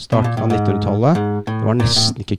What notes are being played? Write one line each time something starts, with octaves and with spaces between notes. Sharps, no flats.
B2
A#2
A2
G#2
G#2
A2
A#2
A2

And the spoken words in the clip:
starten av 1900-tallet, det var nesten ikke